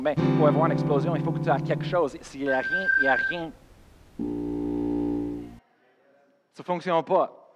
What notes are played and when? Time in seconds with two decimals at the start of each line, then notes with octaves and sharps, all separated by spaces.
0.17 D3 E3 F3 G3 C4
2.48 G6
4.19 A#1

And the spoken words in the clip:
Mais pour avoir une explosion, il faut que tu aies quelque chose. S'il n'y a rien, il n'y a rien. Ça ne fonctionne pas.